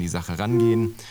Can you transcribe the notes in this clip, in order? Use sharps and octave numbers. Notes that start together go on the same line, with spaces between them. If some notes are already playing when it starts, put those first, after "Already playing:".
F4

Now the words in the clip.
die Sache rangehen